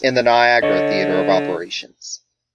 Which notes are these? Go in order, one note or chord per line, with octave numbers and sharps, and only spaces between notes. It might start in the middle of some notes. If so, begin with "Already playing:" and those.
D3 C#5 D#5